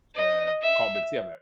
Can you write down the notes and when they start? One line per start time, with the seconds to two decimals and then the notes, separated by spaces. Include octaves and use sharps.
0.15 D#5
0.62 E5